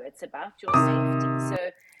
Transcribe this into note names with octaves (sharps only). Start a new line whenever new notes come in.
D6
C3 D#3 D#6